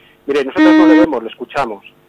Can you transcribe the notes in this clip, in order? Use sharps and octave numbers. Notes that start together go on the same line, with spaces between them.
D#4